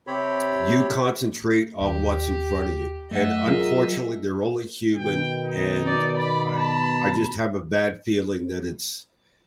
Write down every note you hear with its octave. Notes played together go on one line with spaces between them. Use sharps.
C3 C4 G4 C#5 B5
D#2 G4
F#2 A3 D#5 E5 F#5
F#3 F4 G#4 A#4
B2 D#3 G5
D#4
D5
D5 B5
A5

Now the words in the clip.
You concentrate on what's in front of you. And unfortunately, they're only human. And I I just have a bad feeling that it's